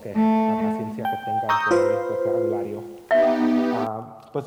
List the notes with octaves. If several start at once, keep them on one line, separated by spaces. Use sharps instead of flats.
A3
G5
A#5 C#6 D#6 E6 G6
F4 B4 C5
B3 D#4 G4 E5